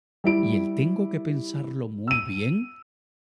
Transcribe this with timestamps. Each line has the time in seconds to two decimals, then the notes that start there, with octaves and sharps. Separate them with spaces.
0.24 G3 E4 D7
2.08 E6 D#7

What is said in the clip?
Y el tengo que pensarlo muy bien